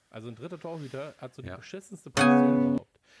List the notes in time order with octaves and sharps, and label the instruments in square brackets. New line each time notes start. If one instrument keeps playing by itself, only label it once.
[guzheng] C#3 F#5 G#5 [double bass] B3